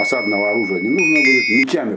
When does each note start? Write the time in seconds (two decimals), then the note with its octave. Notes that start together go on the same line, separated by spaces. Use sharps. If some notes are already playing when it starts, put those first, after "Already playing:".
Already playing: C#7
0.99 D#7
1.16 C#7
1.25 C7